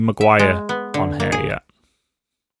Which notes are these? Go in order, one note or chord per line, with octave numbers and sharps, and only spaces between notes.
E5
G#3
B3
D3
A#3
G#4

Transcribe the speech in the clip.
Maguire on here yet.